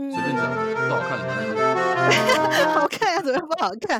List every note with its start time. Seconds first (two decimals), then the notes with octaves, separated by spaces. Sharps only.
0.14 F3 A5
0.34 C3 A#4
0.50 A#4
0.54 A3 A4
0.74 C3 A#4
0.94 F3
1.00 C5
1.14 C3
1.27 C5
1.35 A3
1.54 C3 A4
1.75 F3 F#4
1.95 C3 F4
2.14 A3 D#4
2.34 C3 D#4
2.54 F3 F4
2.62 D#4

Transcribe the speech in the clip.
随便讲嗯，不好看也没关系。好看啊，怎么会不好看？